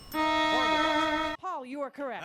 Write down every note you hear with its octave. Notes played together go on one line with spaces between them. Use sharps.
D#4 E5